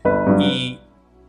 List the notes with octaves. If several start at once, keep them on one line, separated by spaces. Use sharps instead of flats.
G1 B4
G2 F#3